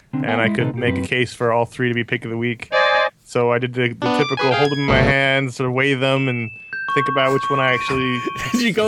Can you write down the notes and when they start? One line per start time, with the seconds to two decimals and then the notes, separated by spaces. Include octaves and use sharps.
0.13 C2 D3 C4
0.27 B3 A#4 F#5 G#5
0.40 G#3 E4
0.60 C3 D#3 C4 D#4 A4 B4
0.74 A#2 G4
0.87 F#2 C4 B4
2.73 C5 D5 D#5 G#5
4.02 B3 D4
4.21 D6
4.37 G#4 B4 G#5
4.51 G#4 F5 G5
4.65 G#6
4.88 G1 B2 A3
6.16 E7
6.73 G6
6.88 C#6
7.43 C#6
7.68 D7
7.80 D#7
8.01 G7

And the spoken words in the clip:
and I could make a case for all three to be pick of the week. So I did the, the typical hold them in my hands, sort of weigh them, and think about which one I actually. did you go?